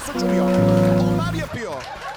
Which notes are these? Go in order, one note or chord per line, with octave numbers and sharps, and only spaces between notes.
F#3 B3 F4
A1